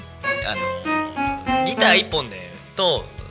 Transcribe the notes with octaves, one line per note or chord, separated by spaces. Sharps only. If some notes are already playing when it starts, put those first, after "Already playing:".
C#5
C5
D#4
C#4
C4
A3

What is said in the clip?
う。あの ギター1本でと